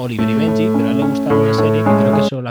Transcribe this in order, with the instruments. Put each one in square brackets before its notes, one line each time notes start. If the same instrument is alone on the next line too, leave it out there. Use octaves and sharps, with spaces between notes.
[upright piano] A2 [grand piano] A3
[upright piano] A2
C#4
C#4
A2
A2
[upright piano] G#3 [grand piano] C#4
[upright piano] G#3